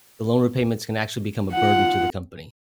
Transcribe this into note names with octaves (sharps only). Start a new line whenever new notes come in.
F4 F#5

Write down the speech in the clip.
the loan repayments can actually become a burden to the company.